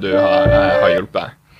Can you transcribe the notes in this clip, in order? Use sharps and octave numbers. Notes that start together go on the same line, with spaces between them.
D4 D5
D4
D4
C5